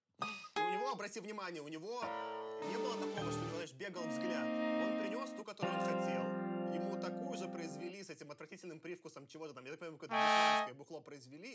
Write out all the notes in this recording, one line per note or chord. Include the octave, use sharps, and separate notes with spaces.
D#6
G#4
A2 A#4 D5 F5 B5
G3 D4 D#4 A4
D#1 G5 D#6
A#3 C4 D#4
F3 G3 C4 F4
A3 D#5 G5 G#5